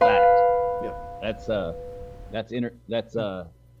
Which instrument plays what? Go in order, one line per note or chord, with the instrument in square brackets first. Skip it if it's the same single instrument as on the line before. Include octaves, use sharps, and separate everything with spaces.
[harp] B4 F5 B5